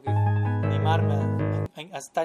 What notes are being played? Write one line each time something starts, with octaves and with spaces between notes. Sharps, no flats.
G#2 G#5
A5
G#3 G#5
A5
B3 G#5
G#1 E5
G#2
G#3
B3
G#1